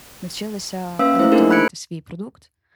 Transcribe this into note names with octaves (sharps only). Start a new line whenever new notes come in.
A#3 C#4 B4 F5 D#6 E6
A3 E4 C5
A#3 D4 D#4 G#4 A#4 C5
B5 F#6 G#6 C#7 D7